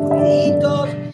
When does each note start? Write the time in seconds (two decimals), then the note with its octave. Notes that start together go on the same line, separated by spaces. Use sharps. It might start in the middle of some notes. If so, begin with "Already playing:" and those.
Already playing: A1 G2 D3 G3 D4 E5
0.11 E5
0.18 A1 D5
0.45 G2 D3 G3 D4
0.72 E1